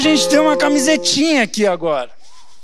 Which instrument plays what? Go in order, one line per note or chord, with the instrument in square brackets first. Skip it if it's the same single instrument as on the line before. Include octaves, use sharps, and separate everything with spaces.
[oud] F3 G#4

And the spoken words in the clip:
gente tem uma camisetinha aqui agora.